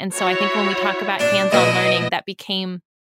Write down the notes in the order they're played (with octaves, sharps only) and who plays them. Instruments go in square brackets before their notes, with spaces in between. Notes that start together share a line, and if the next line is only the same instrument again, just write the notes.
[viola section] E4 F#4 C#5
[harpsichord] D4
[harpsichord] B2 E4 [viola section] D#5